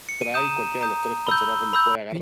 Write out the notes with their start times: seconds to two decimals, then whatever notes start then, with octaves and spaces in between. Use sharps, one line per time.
0.09 C#7
0.21 D#7
0.34 A#5 D#6 G6 E7
0.81 A#5 D#6 G6
1.27 B5 E6 G6 G7
1.73 B5 E6 G6